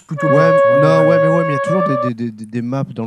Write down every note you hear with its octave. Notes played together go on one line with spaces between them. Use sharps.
C#5
D5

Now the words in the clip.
plutôt Ouais, bien, tu vois. non, ouais, mais ouais, mais il y a toujours des, des, des, des- maps dans